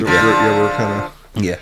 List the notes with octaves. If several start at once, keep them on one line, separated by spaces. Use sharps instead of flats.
D3 F3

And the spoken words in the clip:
'cause yeah we're, yeah, we're kind of Yeah.